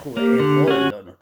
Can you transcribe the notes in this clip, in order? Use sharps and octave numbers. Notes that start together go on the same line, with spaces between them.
A#3 G4
D3
C#4 F#4